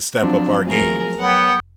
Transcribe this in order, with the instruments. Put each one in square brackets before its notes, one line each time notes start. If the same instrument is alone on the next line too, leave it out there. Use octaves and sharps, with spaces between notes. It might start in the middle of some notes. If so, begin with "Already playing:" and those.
[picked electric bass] F3 F#3 C4 [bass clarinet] D4
[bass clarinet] A3 [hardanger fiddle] G#4 A#4
[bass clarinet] F#3 [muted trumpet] B3 [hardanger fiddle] F#5 G5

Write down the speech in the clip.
step up our game.